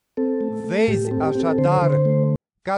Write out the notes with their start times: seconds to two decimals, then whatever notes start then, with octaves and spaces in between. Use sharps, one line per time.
0.17 C4 A4
0.41 A3
0.64 A3
0.88 A2 G4
1.05 A4
1.11 C4
1.23 G4
1.35 C4 A4
1.58 D3 C5
1.82 D3
1.92 C5
2.05 A3